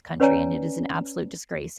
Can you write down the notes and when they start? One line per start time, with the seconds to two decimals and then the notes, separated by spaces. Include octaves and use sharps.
0.20 C#4 B4 C#5 D5 G#5 A#5